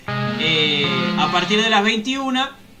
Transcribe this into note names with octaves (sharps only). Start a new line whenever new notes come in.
C3 G#3
A#2
E3
G3
F3 G#3
G3